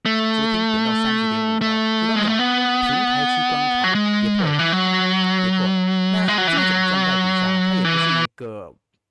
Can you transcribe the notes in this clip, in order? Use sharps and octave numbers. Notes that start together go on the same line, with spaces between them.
A3
A3
G#3
A3
B3
F#3
G#3
D3
E3
F#3
G#3
F#3
E3
F#3
E3